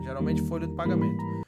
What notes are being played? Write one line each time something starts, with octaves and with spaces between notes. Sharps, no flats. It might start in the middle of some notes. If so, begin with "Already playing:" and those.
Already playing: E2 D#3 G3 A#5
E2 D#3 G3 A#3
G#2 E3 G3 A#3 B5
B5
A#5